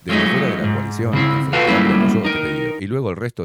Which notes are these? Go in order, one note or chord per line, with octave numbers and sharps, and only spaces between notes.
F3 F#3 G#3 A3 D#4
G#2
C#3 C4 E4
F4 F#4 A4 B4 F5
F#3 G3 A3 A#3 C#4 E4
D#4 A#4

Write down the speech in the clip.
Desde fuera de la coalición, el Frente Amplio apoyó este pedido y luego el resto